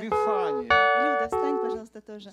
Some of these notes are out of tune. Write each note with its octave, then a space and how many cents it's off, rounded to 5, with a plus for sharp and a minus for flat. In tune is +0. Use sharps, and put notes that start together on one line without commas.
G#4 +35 B4 +0
A4 +45 D5 -35 F#5 +0
F#4 +25 A4 -20